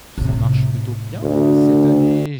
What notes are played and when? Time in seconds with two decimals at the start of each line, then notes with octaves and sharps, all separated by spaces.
0.18 A2 C3
1.23 D2